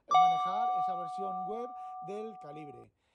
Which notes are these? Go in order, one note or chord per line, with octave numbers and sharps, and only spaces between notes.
F#5 D6